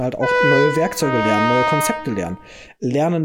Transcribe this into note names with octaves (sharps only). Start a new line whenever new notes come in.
B4
D#4